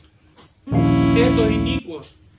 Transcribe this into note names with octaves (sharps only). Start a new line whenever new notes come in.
A#1 D#2 C#4 E4 F5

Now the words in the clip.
Estos inicuos